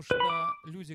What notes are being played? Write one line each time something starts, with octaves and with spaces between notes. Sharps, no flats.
B4
B5
D6